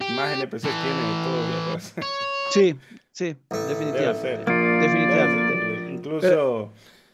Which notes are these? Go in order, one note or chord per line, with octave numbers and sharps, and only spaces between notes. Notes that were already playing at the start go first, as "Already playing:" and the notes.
G4
E3 A4
C#5
A1 A3
A#1 A#3 F4 D5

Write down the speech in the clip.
más NPCs tiene de todos los juegos. Sí, sí, definitivamente. Definitivamente. incluso,